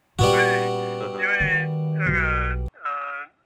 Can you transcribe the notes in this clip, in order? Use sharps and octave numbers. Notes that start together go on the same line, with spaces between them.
A#2 G3 B3 C#4 F#4
D#3
B1